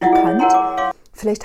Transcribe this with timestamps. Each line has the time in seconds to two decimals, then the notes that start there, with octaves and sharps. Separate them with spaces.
0.01 E4 F4 D5 E5 F#5
0.13 G#4 D#5
0.27 C#5
0.39 A#4 C#5 F#5 G#5 A#5 C6
0.54 D6
0.77 C#5 F5 C6 D6